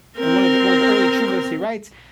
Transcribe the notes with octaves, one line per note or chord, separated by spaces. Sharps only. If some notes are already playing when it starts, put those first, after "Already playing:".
C4 A#4